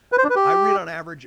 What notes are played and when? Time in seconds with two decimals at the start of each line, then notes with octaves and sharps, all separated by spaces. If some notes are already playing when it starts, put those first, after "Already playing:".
0.12 B4
0.18 C5
0.24 D4
0.30 B4
0.36 G4